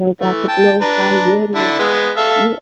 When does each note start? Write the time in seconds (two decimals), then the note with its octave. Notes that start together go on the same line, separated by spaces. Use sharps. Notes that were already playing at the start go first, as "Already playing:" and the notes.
0.21 E3 A3
0.48 G5 A5
0.81 D4 B4 A#5
1.55 D3 D4 E4
1.79 G#3 B3
2.17 A4 E5 F5